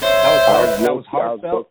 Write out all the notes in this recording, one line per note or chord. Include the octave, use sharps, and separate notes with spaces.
C5 C#5 E5
B4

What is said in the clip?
That was hard. That was heartfelt.